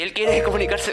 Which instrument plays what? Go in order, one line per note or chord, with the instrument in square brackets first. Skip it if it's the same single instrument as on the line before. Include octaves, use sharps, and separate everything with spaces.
[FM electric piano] B1 A#4 D#5 F5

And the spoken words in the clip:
él quiere comunicarse